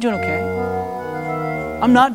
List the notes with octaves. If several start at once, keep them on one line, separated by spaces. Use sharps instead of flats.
F#2 F5
B3
D#3 F#5
F5
E5
D#2 F5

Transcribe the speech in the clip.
doing okay. I'm not